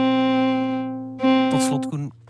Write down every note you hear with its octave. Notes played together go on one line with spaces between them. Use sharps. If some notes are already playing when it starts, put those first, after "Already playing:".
Already playing: C4
C4